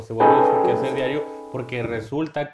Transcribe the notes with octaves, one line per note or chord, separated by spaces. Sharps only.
C#4 D#4 G#4 A4 B4 G5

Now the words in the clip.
se vuelven su Puede quehacer diario, porque resulta